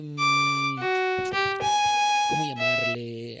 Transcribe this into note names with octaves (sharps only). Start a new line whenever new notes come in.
D6
F#4
G4
G#5
E5